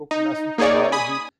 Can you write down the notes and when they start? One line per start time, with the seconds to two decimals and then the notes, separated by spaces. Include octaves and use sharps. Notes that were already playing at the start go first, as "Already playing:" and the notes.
0.11 D#4
0.58 A#3 D#4 G#4 C#5 D5
0.92 G#5 B5 D#6